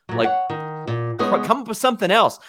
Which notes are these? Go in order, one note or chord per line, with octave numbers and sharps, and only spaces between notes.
A#2 F#3
C#5 F#5
D#3
A#2
G#3 B3 D#4 G#4 C#5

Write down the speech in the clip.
Like, cr- come up with something else.